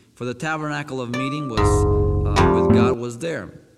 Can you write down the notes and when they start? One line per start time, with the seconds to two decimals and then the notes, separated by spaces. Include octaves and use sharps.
1.14 D5
1.57 F#1 C#2 G#2
2.36 F2 G3
2.69 G#2 A3 B3